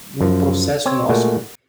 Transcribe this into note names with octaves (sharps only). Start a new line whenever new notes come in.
F#2 F3
C4 C#5
A#2 G#3 A3 F#4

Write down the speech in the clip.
num processo nosso